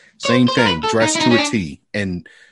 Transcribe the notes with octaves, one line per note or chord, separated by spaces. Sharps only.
C#5
C5
C5
A#4
B4
A4
D#4
E4
D#4
C#4
D4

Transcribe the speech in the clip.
same thing, dressed to a T, and